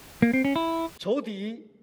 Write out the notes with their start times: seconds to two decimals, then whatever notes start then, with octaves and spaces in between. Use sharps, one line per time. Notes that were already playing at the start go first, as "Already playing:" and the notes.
0.22 A#3
0.33 C4
0.45 C#4
0.56 E4